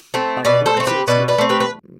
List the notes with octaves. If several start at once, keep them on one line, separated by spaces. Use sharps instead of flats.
A3 C4
B2 B4 D5
A4 C5
A3 C4
G4 B4
B2 B4 D5
B4 D5
A3 C4
G4 B4
B4